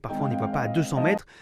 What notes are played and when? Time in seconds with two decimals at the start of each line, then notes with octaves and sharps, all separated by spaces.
0.09 D#3 G#3 C4 D#4 G5
0.20 F5
0.31 G5
0.43 F5
0.53 D#5
0.97 F3 G#3 D#4 D#5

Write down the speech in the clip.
Parfois on n'y voit pas à 200 mètres.